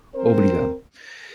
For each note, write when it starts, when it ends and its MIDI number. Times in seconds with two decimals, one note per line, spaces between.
0.15 0.74 60
0.15 0.74 70
0.15 0.74 72